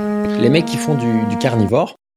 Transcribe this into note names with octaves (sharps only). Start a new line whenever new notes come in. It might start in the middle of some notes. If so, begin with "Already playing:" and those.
Already playing: G#3
A#3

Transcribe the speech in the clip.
Les mecs qui font du, du carnivore,